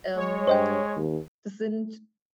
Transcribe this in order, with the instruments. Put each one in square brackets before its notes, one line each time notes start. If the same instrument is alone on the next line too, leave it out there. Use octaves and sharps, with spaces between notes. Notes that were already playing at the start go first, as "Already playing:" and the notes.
[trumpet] G#3 [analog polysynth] C#5
[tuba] G2 [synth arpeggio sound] C5 D#5 G5
[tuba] D#2